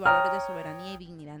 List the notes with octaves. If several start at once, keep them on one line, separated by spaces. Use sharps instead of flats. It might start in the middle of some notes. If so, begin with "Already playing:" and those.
C#5 G5 A#5 D#6 F6